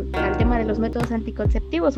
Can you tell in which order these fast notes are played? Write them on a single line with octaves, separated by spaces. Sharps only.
F#3 D#3 A#2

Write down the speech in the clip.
al, tema de los métodos anticonceptivos.